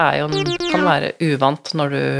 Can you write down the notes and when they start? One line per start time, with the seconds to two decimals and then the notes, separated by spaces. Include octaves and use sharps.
0.32 G4
0.46 F4
0.60 F4
0.70 D#4
0.80 D4